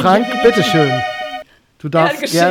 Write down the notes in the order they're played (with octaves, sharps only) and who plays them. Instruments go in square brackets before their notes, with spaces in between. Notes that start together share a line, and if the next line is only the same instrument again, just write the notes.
[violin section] D#5 F#5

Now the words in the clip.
Frank, bitteschön. Du darfst geschehen.